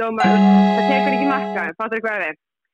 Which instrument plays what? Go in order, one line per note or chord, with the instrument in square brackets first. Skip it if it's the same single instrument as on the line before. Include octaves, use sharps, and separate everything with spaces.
[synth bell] G3 F#5 [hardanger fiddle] G#4 E5